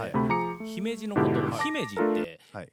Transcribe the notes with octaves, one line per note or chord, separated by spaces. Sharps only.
D2 C3 A3 B5
F3 G#4 A#5 D6 C#7
A3
G#2 B2 D3 D4 E4 G4
A5 D6 A#6
A3 D4 F4 A4 A#4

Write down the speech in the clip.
はい。で姫路のことをはい。姫路って、はい。